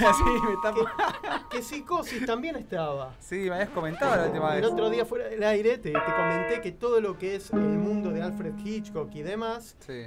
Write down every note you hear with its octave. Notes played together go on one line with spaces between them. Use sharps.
A#5 C#6 D#6
C#2 C#3 F#3 G3 C4 A4
E3 G3 A3 F4
E4 A#4 C#5 E5
G#3 G#4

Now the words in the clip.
sí, me está... que, que psicosis también estaba. Sí, me habías comentado la última El vez. otro día fuera del aire te, te comenté que todo lo que es el mundo de Alfred Hitchcock y demás Sí.